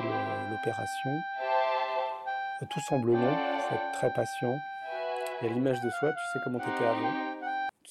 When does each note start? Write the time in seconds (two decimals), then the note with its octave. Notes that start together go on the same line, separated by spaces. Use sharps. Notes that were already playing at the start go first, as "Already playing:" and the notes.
Already playing: C4 E4 G4 C5 E5
0.11 G5
1.40 G4 C5 E5 A5
2.26 G5
2.70 G#5
3.13 C#4 F4 A4 D5 F#5 G5
4.87 F#4 B4 E5 G#5
5.73 G5
5.82 F#5
5.92 F5
6.02 F#5
6.16 F5
6.59 C4 D#4 G4 F#5
7.02 G5
7.42 F#5
7.46 G5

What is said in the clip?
l'opération. Tout semble long, il faut être très patient. Il y a l'image de soi, tu sais comment tu étais avant. Tu